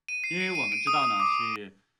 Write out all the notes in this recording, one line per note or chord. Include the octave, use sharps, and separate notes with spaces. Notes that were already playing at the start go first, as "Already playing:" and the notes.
D#7
C7
D7
D#7
D7
D#6
D#6
D6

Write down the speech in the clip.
因为我们知道呢，是